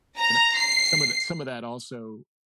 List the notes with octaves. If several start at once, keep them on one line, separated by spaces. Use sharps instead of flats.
A#5
C7